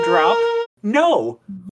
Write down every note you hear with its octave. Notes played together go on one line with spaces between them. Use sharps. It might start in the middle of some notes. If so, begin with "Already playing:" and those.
Already playing: A#4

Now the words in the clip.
drop? No, mm-hmm.